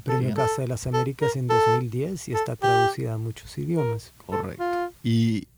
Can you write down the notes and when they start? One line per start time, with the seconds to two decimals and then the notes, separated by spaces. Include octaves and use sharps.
0.09 A4
0.37 A4
0.93 A4
1.22 A#4
1.50 A4
2.35 A4
2.63 G4
3.75 A#4
4.32 A4
4.60 F4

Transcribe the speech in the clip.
Premio Casa de las Américas en 2010 y está traducida a muchos idiomas. Correcto. Y